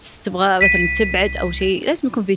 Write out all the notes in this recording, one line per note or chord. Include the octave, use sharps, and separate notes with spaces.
C2 B6 D#7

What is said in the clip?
تبغى مثلا تبعد أو شيء لازم يكون في